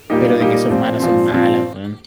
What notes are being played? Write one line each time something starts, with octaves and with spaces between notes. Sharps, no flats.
A#2 G3 A#3 D#4 G4
A#2 G3 A#3 D#4 G4
A#2 F3 C4
A#2 F3 C4
A#2 F3 C4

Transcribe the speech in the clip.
Pero de que son malas, son malas, weón.